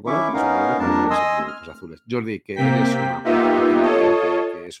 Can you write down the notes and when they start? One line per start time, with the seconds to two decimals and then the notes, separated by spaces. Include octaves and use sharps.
0.07 D#3 C#4 E4 E5 C#6 D6
0.33 B3 C#4 D#4 A#4 F5
0.79 F2 G3 A#3 D4 A#4 A5
1.10 D#5 G#5 C6 D#6 E6
1.48 F6
2.55 C3 A#3 G5 B6
3.24 A#3 B3 D#4 F4 G4 E5
3.81 F4 A4 C#5 D#5